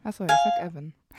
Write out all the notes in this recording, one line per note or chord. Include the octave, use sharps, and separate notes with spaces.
F5 G#5